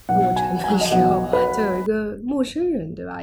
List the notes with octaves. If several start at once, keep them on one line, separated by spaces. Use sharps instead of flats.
B1 B2 F#3 B3 F#5
G#5
G#5
D#5
B1 B2 F#3 B3 F#5
B4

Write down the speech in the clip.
落成的时候，就有一个陌生人，对吧？